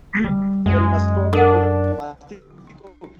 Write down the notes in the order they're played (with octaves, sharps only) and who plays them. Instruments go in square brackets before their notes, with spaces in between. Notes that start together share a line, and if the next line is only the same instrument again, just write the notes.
[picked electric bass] G3
[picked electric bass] F#2 [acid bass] G#3
[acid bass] D4 [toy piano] A4 A#4 F#5